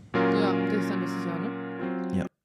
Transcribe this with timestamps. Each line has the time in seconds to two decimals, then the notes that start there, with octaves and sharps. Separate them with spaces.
0.14 A#2 F#3 C#4 F4 A#4
1.79 F#3 C4 F4